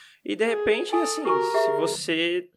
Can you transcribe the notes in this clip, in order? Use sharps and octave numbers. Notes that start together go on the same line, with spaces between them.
G#4
A4 G#5 D#6
F#4 G4 A#4 G#5 C#6
G4 G#4 E5